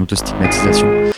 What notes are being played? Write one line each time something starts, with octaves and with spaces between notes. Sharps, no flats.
G#1
G#3 F4 G#4